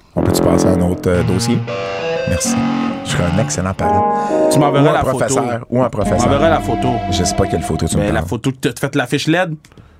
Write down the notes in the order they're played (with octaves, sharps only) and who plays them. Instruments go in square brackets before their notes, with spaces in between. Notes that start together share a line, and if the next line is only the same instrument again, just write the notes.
[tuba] F1
[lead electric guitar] A#2
B4 D5
B4 E5
C5
A#3 C#4
D2
[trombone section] D#2 D#3 G3 G#3 A#3 C#4
C3 F#3 A#3 C4 D#4
[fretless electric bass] F#1 G#3 [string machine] G2 E4 [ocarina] F5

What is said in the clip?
On peut-tu passer à un autre euh, dossier? Merci. Je serais un excellent parent. Tu m'enverras la professeur, photo. ou un professeur. Tu m'enverras la photo. Je sais pas quelle photo tu me Ben, la photo que t'as fait l'affiche LED.